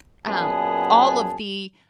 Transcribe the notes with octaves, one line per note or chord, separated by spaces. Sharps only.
F#2 A#2 B3 G#4 G#5 A5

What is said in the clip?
um, all of the